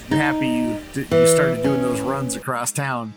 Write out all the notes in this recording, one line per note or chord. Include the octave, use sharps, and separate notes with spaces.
D#4
E3
C#4